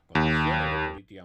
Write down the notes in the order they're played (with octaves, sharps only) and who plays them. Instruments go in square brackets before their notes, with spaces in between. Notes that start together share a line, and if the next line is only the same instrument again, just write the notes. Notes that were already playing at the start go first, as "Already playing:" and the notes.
[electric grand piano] D#2